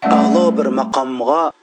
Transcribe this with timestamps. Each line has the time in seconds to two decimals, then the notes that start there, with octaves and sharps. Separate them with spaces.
0.02 G3 A3 C#4 D5 E5 F#5